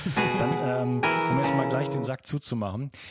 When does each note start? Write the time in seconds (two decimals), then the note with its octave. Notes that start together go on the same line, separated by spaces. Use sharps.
0.16 B2 F#4 G#4
1.03 E3 A#4 G#5
1.44 C#3